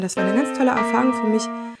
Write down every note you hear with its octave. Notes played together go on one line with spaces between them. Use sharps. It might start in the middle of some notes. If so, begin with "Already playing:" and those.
C4 A4 D#5 G6
A#3 E5 A#5 D6 B6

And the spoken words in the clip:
das war eine ganz tolle Erfahrung für mich,